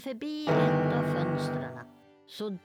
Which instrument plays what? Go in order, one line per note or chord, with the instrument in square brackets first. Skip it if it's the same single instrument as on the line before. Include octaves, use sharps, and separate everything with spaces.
[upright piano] G1 D#3 E3